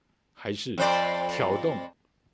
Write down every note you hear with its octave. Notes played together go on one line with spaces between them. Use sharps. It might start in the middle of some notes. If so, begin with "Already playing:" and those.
F2 C5 D5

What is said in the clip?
还是挑动